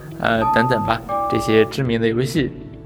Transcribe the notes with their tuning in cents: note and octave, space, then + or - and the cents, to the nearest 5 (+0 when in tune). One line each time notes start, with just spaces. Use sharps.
A5 +0 D#6 +0
D5 +0 G5 +40 D6 +0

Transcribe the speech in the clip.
呃等等吧，这些知名的游戏，